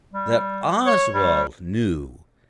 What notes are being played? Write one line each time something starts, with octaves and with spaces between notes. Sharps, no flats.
G3
C#5
G3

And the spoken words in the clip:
that Oswald knew